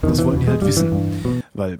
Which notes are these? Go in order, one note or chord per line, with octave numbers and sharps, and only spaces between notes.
E2 B2 D#3
E3
E2 B2
G#3
G2 G3
E3
G2
B2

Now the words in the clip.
Das wollen die halt wissen. Weil